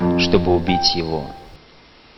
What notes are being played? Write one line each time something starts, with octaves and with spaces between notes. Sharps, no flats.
F2
G5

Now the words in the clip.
чтобы убить его.